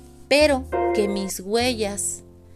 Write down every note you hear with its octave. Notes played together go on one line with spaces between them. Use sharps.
F4 A#4 C5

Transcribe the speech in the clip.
pero que mis huellas